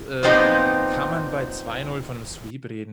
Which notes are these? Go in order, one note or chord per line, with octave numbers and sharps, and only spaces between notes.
A#2 F3 B3 C4 D#4 G4